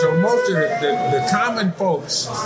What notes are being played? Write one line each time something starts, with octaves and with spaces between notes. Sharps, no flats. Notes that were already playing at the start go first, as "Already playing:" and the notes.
Already playing: B4
D#5
F5
F#5